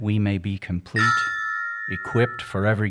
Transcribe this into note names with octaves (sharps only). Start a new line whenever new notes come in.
E6 F6 A6 A#6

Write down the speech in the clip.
we may be complete, equipped for every